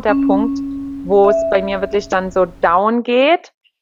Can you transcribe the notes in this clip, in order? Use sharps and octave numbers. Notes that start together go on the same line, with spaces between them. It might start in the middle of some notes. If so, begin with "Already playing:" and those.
C#4
E5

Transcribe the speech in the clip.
der Punkt, wo es bei mir wirklich dann so down geht.